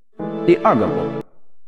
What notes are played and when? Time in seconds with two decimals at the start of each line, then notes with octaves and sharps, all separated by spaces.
0.19 E3 G#3 A3 E4 A4 D5
0.87 C#3 E3